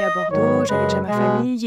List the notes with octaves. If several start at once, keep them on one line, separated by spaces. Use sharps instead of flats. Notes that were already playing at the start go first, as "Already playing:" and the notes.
Already playing: D#5
G#2 D#3 F#3 C#5
F#2 C#3 G#3 B4
B2 G#3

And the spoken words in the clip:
à Bordeaux, j'avais déjà ma famille